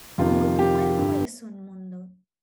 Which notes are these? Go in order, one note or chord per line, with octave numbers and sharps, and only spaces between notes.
F2 C3 D#3 F4
G4
G2 D3